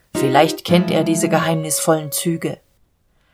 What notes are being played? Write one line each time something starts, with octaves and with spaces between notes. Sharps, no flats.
D#4 F4 G4 C5
E3 F3 G#3 E4
C#5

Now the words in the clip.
Vielleicht kennt er diese geheimnisvollen züge.